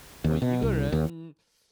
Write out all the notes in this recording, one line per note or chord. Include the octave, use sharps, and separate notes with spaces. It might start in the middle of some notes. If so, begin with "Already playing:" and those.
D#2
B2
C2
D#2